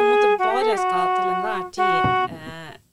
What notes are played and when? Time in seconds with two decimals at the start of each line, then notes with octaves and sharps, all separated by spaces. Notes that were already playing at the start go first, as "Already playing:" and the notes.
Already playing: G#4
0.38 F#4
0.50 G4
0.61 A4
0.72 G4
0.77 F#4
1.77 F#4